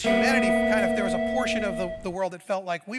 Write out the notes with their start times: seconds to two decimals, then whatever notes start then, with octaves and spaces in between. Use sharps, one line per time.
0.04 A#3 B3 E5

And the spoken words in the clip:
Humanity kind of, there was a portion of the, the world that felt like we